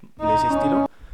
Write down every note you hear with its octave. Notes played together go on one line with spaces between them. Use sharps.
D#4
C#4